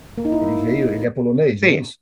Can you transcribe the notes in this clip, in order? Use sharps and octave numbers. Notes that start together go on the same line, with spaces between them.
A#3
D#4
E4